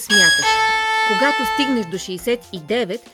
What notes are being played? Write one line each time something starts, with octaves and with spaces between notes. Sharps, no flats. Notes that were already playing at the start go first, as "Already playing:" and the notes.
G#6
A4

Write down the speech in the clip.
смяташ. Когато стигнеш до 69,